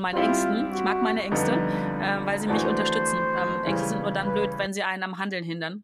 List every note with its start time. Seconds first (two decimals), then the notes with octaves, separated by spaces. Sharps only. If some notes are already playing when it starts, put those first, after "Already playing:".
0.13 G3 C4 E4 F4 G4
0.72 F#4
1.31 F2 D3 G3 B3 D#4
2.48 E3 A3 D4 F#4 C5
3.66 C#3 E3 G3
4.25 B4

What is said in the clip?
meinen Ängsten. Mhm. Ich mag meine Ängste, mhm. äh, weil sie mich unterstützen. Ähm, ja. Ängste sind nur dann blöd, wenn sie einen am Handeln hindern.